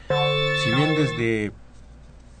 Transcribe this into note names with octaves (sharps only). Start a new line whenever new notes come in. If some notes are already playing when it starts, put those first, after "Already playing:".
D3 C5 C#6 E6 A6
D#3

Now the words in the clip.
Si bien desde